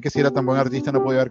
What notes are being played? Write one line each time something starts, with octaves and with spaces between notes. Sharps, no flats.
B3 G4
F#4
B3
D4
F#4 G4